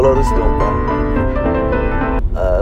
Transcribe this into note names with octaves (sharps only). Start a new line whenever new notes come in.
B2 B5
A5
A3 B5
D4
B2 C6
A3 D4 B5
C3 C5
D5
E3 A3 C4
C5
C3 B4
A4
A3 C4